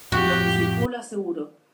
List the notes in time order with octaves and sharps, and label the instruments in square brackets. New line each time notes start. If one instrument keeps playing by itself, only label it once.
[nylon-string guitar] F2 [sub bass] A2 [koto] F#4 [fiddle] G4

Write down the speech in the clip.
En lo que circula, seguro.